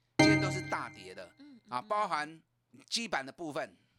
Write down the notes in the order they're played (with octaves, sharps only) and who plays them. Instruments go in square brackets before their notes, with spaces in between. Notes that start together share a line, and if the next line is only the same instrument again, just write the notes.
[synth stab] G1 C#2 D#4 G5 C7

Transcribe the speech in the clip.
今天都是大跌的，嗯。啊，包含基板的部分。